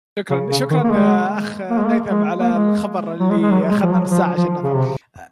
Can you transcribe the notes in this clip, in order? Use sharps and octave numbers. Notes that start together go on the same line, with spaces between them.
C#3
C#3
D#3
A#3
G#3
A#3
G#3
A#3
G#3
A#3
G#3
F#3
G#3
G#3
F#3
G#3
F3
F#3
F3
F3
C#3
C3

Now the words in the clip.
شكرا شكرا آه، أخ قيثم على الخبر اللي أخذنا نص ساعة عشان نفهمه.